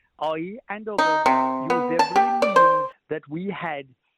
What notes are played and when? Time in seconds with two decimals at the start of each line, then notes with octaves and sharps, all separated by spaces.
0.98 D#4
1.26 C3
1.70 B3
1.99 A5
2.16 G4
2.42 D5
2.56 C5